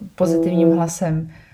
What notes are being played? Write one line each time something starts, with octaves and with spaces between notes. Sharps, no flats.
E3
E3